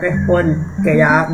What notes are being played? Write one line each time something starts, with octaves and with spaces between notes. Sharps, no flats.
F2 D3 G3
F3
G3
A#3
C4